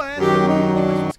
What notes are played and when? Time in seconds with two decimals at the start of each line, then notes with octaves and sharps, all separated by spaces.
0.18 F#2 D#3 F#3 G4
0.46 D#4
0.75 D4